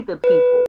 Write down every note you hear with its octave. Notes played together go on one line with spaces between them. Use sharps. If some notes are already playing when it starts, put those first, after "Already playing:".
B4